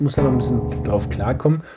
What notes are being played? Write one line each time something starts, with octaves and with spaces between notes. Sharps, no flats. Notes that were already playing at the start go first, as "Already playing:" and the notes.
E1 D2 G#3 B3 D4